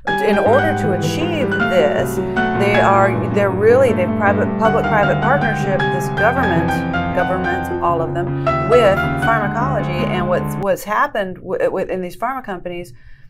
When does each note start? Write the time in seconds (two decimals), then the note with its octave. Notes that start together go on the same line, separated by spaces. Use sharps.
0.07 G3 G#5 G#6
0.26 G3
0.33 G5 G6
0.46 G#2
0.53 G6
0.58 F#5 F#6
0.65 G3
0.83 E3
1.03 E3
1.21 G#2
1.41 G3
1.52 F#6
1.60 A3 F5 F6
1.79 F#3
1.98 C2
2.17 F#3
2.36 A3 F#5 F#6
2.55 A#2
2.74 A3 G#5 G#6
2.94 A#2
3.13 G2
3.31 G2
3.51 G2
3.69 G2
3.88 A3
4.08 A3
4.26 G2
4.46 G2
4.65 D2 F#5 F#6
4.84 D#3 F5 F6
5.03 D2 F5 F6
5.22 G#3 F#5 F#6
5.41 G#3 G5 G6
5.60 C3
5.79 C3 G#5 G#6
5.99 C3
6.17 F2 G5 G6
6.36 F2
6.43 G#5 G#6
6.55 E3
6.68 G5 G6
6.75 F2
6.93 F2 F5 F6
7.13 F2
7.19 F#5 F#6
7.32 F2
7.44 G5 G6
7.51 F2
7.71 F3
7.89 C#3
8.08 C#3
8.27 C#3
8.47 D#2 E5 E6
8.66 D#2
8.72 E5 E6
8.84 D#2
8.97 F5 F6
9.04 C#3
9.22 D3 F#5 F#6
9.41 G#3
9.61 D2
9.79 D2
9.99 G#3
10.17 G#3
10.37 D3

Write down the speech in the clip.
in order to achieve this, they are they're really they've private public private partnership this government governments all of them with pharmacology and what's what's happened w- within these pharma companies